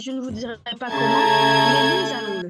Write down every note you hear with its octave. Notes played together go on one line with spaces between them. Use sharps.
C#3 A3 A4 A5 A#5 G#6